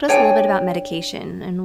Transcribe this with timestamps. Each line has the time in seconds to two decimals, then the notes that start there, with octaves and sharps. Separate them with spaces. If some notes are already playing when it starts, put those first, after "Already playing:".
0.08 D4 C#5 G5 G#5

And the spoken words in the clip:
to us a little bit about medication and